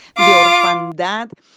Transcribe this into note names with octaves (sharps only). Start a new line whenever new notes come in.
F4 D6